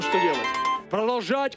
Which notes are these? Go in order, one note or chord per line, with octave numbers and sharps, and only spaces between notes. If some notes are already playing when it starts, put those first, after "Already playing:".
Already playing: D4 F4 A4
A#5
C4 E4 G4 A5
C6
C6
C6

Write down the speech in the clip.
что делать. Продолжать